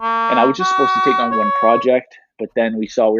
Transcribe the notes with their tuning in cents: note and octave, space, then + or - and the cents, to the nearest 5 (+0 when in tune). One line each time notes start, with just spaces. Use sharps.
A#3 -35
F#4 +30
C#5 +15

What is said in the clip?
And I was just supposed to take on one project, but then we saw we